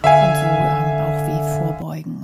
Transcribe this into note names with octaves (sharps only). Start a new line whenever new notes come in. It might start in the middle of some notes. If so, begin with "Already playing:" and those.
D3 E5 F5 G#5